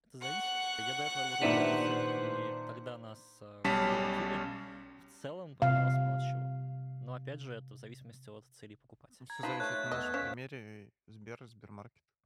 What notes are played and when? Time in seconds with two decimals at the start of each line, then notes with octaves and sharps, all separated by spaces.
0.21 F#5 C#6 F#6
1.42 A#2 D#3 D4 G4 B4 C5 E5
3.64 B1 G3 C#4 A5 B6
5.62 C3 F5
9.30 A#5 G#6
9.43 D#4 F4 B4 C5 F5 A5
9.60 A3 C#5 F#6
9.91 E2 B3 D#5 E6
10.14 C#4 C5 C#5 F5 B6